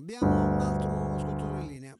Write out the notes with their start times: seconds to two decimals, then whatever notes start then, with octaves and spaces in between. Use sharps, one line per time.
0.22 G1 D2